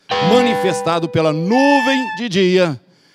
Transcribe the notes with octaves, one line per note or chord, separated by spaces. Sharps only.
B4 G5
A5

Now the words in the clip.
manifestado pela nuvem de dia